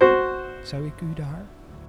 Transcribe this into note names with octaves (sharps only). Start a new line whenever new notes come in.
F#4 C5